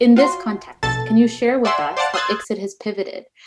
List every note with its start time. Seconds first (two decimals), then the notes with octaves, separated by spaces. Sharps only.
0.16 F4 F#4 C6
0.83 A#1 B2 A4 A5 A6
1.65 D5 E5 F#5 G#5 C6 E6
1.97 C5 D5 F5 F#5 A5
2.14 C6 D#6 E6 F#6 G#6 A6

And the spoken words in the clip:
In this context, can you share with us how ICSID has pivoted